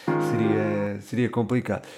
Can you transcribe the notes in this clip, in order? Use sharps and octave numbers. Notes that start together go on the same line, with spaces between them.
G#2 D#3 G#3 C#4 F4
G4
F#4
F4